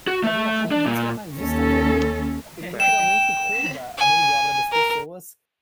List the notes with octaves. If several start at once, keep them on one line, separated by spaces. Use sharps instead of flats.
F#4
A3 E5
D4
A#2
D#2 C#4 A4
G5 E7
G#5
A#4